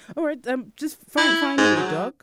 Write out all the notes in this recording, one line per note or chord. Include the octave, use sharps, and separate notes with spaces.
E4
G#2
F#3